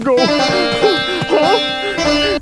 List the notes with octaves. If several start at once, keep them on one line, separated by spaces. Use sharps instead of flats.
E4
D4
C4
A#3
C4
D4
C4
E4
D4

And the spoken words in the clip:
go. Huh?